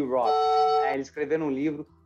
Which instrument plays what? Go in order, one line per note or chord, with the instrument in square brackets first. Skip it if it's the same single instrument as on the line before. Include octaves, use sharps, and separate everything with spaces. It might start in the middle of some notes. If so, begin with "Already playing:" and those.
[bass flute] A4 [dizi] F#5